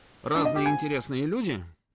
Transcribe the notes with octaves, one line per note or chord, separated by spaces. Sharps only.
D4
D#5
G4
G#5